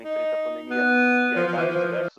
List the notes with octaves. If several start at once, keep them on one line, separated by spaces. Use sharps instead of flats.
D#4
B3
F3
F3
E3
F3